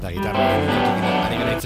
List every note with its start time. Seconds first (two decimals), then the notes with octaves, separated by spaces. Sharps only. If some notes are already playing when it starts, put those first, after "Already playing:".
0.17 G3
0.35 B3 E4 G4 C5
0.51 D3
0.68 F#3 B3 D4 G4
0.85 F#2
1.02 F#3 B3 D4
1.19 E2
1.36 C3 E3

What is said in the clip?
eta gitarra den eñautekin ari gara hitz